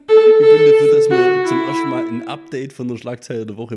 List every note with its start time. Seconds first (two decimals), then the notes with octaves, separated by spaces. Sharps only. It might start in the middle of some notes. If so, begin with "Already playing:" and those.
0.09 A4
0.43 A4
1.11 F#4
1.45 E4